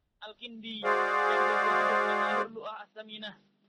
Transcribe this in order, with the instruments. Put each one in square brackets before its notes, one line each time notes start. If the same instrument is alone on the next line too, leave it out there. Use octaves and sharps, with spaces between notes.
[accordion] G#3 F#4 G#4 C5 D5 F5